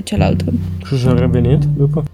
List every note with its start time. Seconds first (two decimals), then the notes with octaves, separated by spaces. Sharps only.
0.17 F#2 D#3 E3 F#3
1.05 F1 E3 A3 B3
1.50 G#1 D3 D#3 D4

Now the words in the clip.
cealaltă. Și și-au revenit după?